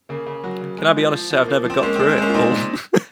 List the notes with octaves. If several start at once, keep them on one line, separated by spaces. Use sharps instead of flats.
C#3 A#3
C#3
F#3
C#3
G#3
F3
F3
F3
F3 A#3
F3 C4
G#3 A#3 C#4
G#3 C4
C4
G#3 A#3 C#4
F4
A#2 C4 D#4
A#2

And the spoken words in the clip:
Can I be honest? Say I've never got through it all,